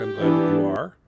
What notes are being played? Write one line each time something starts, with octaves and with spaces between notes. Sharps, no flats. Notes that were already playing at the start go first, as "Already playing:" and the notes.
Already playing: G4
E3 B3 D4